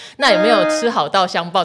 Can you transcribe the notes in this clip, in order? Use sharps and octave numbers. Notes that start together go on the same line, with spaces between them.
D#4 D#5 F5 G#5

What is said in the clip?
那有没有吃好到相报？